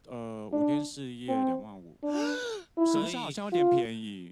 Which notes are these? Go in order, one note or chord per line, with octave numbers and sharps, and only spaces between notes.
D4
C4
D4
E4
F4